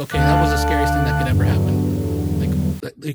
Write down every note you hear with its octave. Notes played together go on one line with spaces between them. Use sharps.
D2 D3 F5 A5 D6 F#6
E2 G2 D3 F#3